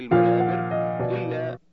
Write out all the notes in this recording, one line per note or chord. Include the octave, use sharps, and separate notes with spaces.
A#2 F3 F5
F#5
D#5
B2 D5